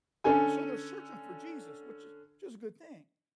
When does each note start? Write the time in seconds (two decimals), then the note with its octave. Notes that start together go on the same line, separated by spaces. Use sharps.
0.24 D3 C#4 A4 G#5